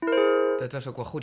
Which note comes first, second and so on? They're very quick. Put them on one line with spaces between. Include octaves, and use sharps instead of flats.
E4 A#4 C5 G#4